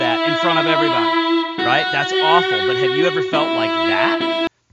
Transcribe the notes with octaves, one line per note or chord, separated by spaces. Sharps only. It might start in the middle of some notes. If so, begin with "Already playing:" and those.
Already playing: E4
F#4
E4
E4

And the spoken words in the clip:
at in front of everybody, right? That's awful. But have you ever felt like that?